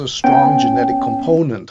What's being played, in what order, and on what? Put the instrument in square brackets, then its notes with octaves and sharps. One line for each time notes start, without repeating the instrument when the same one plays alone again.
[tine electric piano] B3 C#4 G5